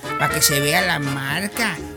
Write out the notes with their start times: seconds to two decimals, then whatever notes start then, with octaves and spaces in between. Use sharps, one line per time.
0.09 A4
0.19 E5
0.30 A#4
0.41 A#4
0.51 D5